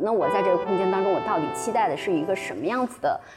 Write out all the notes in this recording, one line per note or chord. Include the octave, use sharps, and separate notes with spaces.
A2 F#3 G4 B4
F#4 A4
C3 E3
C3 F#3 E4 G4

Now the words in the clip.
那我在这个空间当中，我到底期待的是一个什么样子的